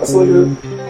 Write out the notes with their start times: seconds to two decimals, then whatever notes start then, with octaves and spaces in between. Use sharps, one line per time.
0.08 C#3